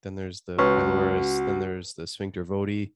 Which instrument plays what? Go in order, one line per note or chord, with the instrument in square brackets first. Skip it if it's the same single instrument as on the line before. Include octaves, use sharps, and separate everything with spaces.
[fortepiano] C#2 [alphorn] F#4 [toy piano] B4 C#5 C#6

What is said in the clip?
Then there's the pylorus. Then there's the sphincter of Oddi,